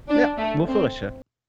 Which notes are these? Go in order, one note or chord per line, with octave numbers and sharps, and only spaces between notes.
D4
A3
C4